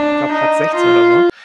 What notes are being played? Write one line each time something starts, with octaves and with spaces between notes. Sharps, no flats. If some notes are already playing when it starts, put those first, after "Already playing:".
Already playing: D4
D#4
F4